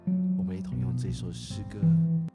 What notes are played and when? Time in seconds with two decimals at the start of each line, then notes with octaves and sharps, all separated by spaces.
0.07 F#3
0.72 B1
1.08 A#1
1.50 G1
1.82 E3